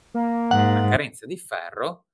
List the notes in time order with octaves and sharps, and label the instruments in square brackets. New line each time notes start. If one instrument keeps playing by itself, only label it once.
[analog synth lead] A#3
[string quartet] G#2 [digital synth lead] F#5